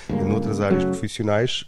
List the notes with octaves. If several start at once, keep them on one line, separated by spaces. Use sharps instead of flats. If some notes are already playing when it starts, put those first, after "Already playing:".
C#2 G2 A#3
F#2 C#3 F#3 A3